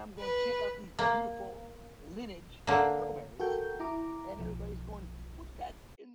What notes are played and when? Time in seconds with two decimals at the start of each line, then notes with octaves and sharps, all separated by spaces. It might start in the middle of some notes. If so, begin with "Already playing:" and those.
0.19 B4
0.99 A#3
2.67 D3 A#3
3.40 F#4 A4 A#4 G5 G6
3.80 E4 A#5 D6
4.39 B1 F3